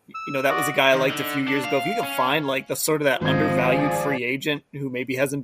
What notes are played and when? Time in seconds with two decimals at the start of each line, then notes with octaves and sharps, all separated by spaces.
0.14 E6
0.50 F#4 D5 D#5
0.94 D#3
1.11 D3
1.48 D4
1.65 F5
2.03 C#4
3.21 G#1 F3 C4 C5 D#5 G#6
3.70 G#4 D5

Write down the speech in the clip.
you know, that was a guy I liked a few years ago. If you can find like the sort of that undervalued free agent who maybe hasn't